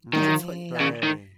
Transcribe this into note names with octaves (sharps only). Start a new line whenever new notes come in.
D#3
C#3
D#3